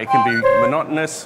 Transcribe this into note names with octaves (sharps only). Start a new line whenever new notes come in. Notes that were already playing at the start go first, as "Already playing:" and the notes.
G5 C6
F#6
C5 C#5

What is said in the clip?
it can be monotonous